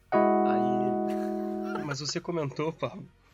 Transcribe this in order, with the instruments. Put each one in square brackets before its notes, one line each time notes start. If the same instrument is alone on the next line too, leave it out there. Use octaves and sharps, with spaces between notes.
[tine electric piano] G#3 E4 F#4 D#5 F#5